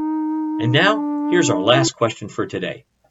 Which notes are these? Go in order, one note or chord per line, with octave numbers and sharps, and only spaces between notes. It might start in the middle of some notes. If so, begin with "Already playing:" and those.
Already playing: D#4
D4
E4